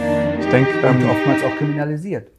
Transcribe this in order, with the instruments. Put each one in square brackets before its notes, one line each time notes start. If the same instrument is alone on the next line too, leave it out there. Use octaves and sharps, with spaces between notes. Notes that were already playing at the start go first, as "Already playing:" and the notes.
Already playing: [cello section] F2 D#3 A#3 D4
D#4 G4
D#4 G4